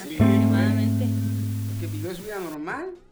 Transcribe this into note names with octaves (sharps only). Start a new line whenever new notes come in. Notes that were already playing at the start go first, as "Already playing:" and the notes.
G#2 A3 A#3 C4